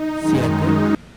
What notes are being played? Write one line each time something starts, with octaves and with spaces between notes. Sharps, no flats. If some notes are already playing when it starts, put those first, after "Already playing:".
Already playing: D#4
F#2 D#3 G#3